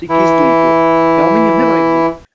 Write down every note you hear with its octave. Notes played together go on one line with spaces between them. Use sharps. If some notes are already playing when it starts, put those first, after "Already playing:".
E3 E4